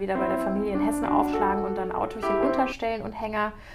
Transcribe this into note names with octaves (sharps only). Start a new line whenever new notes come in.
C4 E4
D4
D4 F#4
F#4 A4
E4 G4
C4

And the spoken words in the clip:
wieder bei der Familie in Hessen aufschlagen und dann Autochen unterstellen und Hänger.